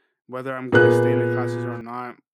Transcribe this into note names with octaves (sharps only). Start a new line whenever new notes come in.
A#2 B3 G#4 F#6